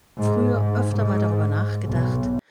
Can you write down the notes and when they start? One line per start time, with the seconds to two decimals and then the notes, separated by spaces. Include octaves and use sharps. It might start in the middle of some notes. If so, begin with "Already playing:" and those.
0.18 G#2
0.54 G#2
0.92 G#2
1.86 B1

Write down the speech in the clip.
früher öfter mal darüber nachgedacht,